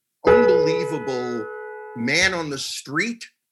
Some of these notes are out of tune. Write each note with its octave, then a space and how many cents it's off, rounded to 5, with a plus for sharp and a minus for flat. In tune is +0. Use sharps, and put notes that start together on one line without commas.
G#4 +45 B4 -15